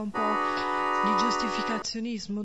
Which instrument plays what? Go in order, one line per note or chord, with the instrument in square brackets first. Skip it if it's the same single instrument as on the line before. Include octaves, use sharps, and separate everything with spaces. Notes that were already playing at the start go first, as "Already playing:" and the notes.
[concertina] D4 F#4 G#4 B4 A#5 B5